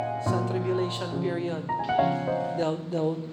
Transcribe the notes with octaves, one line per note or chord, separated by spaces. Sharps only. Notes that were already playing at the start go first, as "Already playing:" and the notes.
Already playing: A#2 D#5 F5 F#5 G#5
A#2 F#3
C#3 F3
A#5
G#5
F#5
C#3 F3 C#5 F5
C5 D#5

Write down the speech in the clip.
sa tribulation period. They'll, they'll